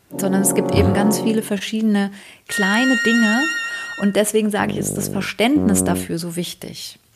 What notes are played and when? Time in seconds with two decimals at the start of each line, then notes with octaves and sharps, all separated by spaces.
0.12 C#3 F3 F#3 A#3 C#4 D4
2.52 F6 A#6
4.59 G1
5.56 F#2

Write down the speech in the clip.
sondern es gibt mhm. eben ganz viele verschiedene kleine Dinge und deswegen sage ich, ist das Verständnis dafür so wichtig.